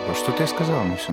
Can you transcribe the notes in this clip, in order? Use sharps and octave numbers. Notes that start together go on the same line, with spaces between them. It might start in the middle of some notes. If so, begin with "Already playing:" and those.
Already playing: B3 D#4 F#4 A4 D5
E5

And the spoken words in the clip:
бы, что ты сказала на все